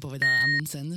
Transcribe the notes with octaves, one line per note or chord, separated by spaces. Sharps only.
A#6